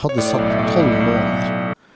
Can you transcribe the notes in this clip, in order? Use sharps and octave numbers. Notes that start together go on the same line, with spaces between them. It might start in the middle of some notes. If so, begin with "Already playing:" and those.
C#5
A2 D5
B1
E5
A2 D5
B1
B1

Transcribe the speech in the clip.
hadde satt tolv måneder